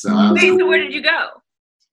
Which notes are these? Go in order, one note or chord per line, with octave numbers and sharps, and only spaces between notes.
G#3
G#3
F4
F#4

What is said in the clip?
So I was Wait, cool. so where did you go?